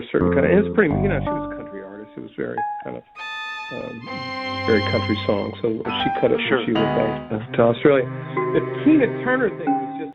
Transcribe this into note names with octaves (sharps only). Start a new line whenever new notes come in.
F2
G1
D4
G#5
A5 D#6
G2 C4 C6
G2 B3 E6 D#7
G5
A#3
D2 G#3 B3 D#5 F7 F#7
C3
C3 D#3
F#4
C#4